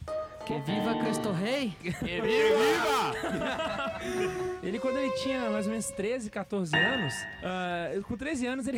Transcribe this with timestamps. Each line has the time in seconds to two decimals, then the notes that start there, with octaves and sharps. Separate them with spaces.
0.08 D#5
0.41 A3
0.68 A#2 D3 D#3
1.05 F#4 G4
2.12 A4
3.19 E5
4.04 F#4
4.74 C5
5.25 C#5
6.73 A6 A#6 F7